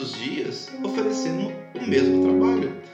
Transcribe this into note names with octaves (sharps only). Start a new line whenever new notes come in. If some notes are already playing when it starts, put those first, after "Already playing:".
C4
F#2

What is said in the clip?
os dias oferecendo o mesmo trabalho,